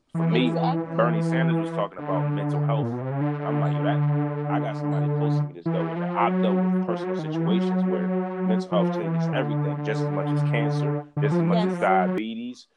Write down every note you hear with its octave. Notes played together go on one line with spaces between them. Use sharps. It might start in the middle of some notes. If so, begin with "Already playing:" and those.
E3
D3
A#2
B2
C3
C#3
D3
E3
F3
F#3
F3
F#3
D#3
E3
F#3
F3
E3
D3
D3
F3
E3
F3
F#3
F3
F#3